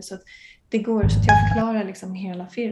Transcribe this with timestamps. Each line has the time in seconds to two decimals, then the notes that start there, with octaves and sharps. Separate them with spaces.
1.03 G#1 F2
1.29 G#5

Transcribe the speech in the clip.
Så att det går, så att jag förklarar liksom hela